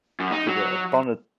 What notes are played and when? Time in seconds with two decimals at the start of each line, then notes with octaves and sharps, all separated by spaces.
0.20 F#2
0.32 D#4
0.48 F#3